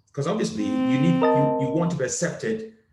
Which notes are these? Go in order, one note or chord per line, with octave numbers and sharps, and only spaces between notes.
C4
A#4 D#5 A5